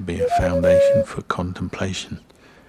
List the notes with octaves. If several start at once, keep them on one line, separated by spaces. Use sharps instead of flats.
B4
F5
C#5
C#5
C#5